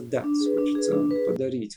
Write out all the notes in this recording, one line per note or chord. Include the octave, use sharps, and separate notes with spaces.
D4
G#4
B4
D4
G#4 B4
D4
G#4 B4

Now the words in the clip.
дать, хочется подарить.